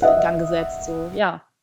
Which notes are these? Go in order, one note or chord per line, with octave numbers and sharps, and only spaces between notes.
D#5 E5 F#5